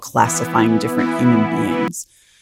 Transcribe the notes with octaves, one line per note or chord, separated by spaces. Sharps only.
E3 B3 E4
E3 B3 E4
E3 B3 E4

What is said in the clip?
classifying different human beings.